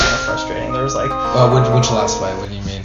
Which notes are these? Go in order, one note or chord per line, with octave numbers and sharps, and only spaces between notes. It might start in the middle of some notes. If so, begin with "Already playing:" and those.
Already playing: C4 F6
D#4
D#6
C4
A#3
A3
G3
A3
A3
A#3
A3
A#3